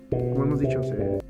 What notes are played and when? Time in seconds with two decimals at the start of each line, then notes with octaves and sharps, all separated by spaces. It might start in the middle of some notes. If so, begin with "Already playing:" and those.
0.12 B2
0.63 C3
0.99 G2